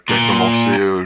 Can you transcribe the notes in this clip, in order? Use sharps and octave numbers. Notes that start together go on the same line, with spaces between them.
A#2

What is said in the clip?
qui a commencé, euh,